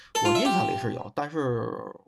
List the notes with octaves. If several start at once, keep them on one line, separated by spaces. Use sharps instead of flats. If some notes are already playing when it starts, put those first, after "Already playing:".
A4
F4
E5
G4